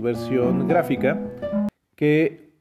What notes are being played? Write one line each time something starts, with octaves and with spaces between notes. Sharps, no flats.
A#2
F#3 A#3 C#4 E4
B2 F#5
G#3 B3
B2
D5
G#3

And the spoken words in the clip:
versión gráfica, que